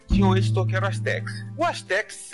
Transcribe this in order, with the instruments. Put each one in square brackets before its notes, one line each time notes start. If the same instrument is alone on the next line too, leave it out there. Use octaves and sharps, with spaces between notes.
[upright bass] A2 G3